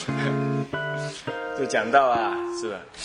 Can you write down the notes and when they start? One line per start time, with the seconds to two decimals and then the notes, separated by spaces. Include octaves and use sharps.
0.08 C#3 A3 F4 G#4
0.73 D3 G4 E5 B5 F#6
1.27 D#4 A#4 C5 F5
2.15 F4